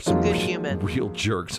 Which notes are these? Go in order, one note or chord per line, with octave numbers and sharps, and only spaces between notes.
D#3 F3 F#3 G#3 A#3 F4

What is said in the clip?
some good re- human. real jerks